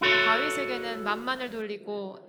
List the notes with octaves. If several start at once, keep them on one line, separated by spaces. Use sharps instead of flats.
E4 F#4 A4 C#5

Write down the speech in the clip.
다윗에게는 만만을 돌리고